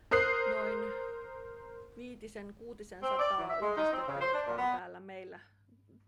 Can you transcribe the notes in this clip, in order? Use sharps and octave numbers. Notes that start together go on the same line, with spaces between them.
A#4 C5 D#6 F#6 C7
C4
D5
E3
E5
G#3
D#4
C4
C#3
C5
D4
A#2
B3